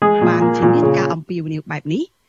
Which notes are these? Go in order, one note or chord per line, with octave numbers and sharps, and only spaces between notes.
G#3 G#4
A#2
A#3
A#2
C#3